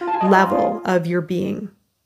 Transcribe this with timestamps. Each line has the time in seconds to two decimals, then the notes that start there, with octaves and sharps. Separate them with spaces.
0.01 F4
0.08 A5
0.14 G#5
0.21 D#5
0.27 F4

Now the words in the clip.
level of your being.